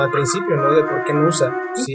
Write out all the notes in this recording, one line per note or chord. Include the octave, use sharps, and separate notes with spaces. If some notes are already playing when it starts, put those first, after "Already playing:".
Already playing: F4
D#4
F4
F#4
F4
D#4
F4
F#4
F#4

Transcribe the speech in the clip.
al principio, ¿no? De por qué no usa, si